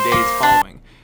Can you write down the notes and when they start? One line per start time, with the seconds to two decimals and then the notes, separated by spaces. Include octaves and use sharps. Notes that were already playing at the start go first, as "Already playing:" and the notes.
Already playing: C5
0.12 A#3
0.43 D4